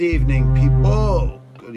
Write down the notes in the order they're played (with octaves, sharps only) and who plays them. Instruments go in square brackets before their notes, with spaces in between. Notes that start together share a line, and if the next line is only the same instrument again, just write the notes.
[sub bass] G#1 [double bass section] C3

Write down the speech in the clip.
evening, people. Good